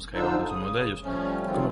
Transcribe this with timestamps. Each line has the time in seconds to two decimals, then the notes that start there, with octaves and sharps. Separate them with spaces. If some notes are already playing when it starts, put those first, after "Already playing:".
0.15 D3 D4 D#4 F4 C5 E6
0.47 C#3 D#6
1.02 F3 G3 A3 C#4
1.46 D#3 F3 F#3 A3 C4 F4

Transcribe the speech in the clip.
Skybound es uno de ellos. Como